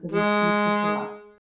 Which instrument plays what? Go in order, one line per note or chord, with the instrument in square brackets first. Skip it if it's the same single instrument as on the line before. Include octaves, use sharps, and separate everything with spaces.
[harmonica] G#3